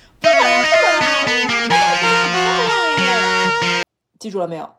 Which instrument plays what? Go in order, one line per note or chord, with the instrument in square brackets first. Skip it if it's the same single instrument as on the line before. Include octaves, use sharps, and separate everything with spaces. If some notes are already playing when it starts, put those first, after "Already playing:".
[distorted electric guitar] D#4
C#4
[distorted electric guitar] B3 [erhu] D#5
[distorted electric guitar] D#4
F4
B3
C#4
B3
A#3
[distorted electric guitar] F3 [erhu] G#5
[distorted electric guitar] F#3
F3
[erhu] A#4
F#4
A#4
[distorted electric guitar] F#3
F3